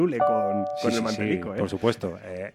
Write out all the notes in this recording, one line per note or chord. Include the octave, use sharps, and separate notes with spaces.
D5 F#5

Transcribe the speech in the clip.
hule con, con sí, el mantelico. sí, ¿eh? por supuesto. Eh,